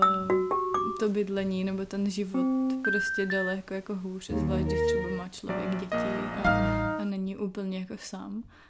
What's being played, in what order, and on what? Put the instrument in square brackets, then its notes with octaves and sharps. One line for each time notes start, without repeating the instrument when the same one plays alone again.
[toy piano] E6
F#4
G4
D6
[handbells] C4
G6
A6
[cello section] D#2
A#4
[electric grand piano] A#1 F#3 D5
A#1 A#3 D#5
[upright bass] A1 G3 [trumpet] D#4 [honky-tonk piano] F5 F6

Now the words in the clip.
to bydlení nebo ten život prostě daleko jako hůř, zvlášť když třeba má člověk děti a, mm. a není úplně jako sám.